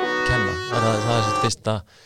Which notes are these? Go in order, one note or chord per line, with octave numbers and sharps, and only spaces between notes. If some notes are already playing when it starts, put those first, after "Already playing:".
Already playing: D3 F#3 B3 D#4 F#4
G#2 D#3 F#3 A3 D4 G4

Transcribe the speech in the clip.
kenna. Er það, það er sérst fyrsta,